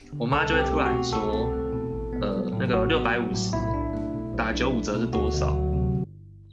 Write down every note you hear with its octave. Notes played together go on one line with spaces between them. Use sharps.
D3
C2 A4
C4
G4
A3
F#4
B2
C2 A4
C4
A3
B2
A1
B3
F#3
A2
A1 F#4
B3
F#3
A2
B1 E4
D4
A3
B2
B1
D4
A3
B2
D2 F#4
D2
F#3
C3